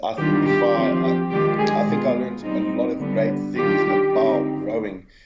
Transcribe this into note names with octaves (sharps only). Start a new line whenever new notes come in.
D#3 G3 B3 D4 F4 G4
G4
F3 C4 F4 G4
G4
D#3 G#3 D4 F4 G4
G#3 G#4
B2 B3 F4
G3 C4 D#4
D3 G3 B3
D#3 G3 D4 F4 G4
D3 G#3 C4 D#4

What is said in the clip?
I if I. Uh, I think I learned a lot of great things about rowing,